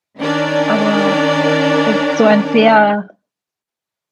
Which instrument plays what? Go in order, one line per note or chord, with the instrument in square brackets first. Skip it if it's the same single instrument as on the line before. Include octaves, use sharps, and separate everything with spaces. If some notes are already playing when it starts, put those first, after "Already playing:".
[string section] D#3 C#4 D4 A#4 D5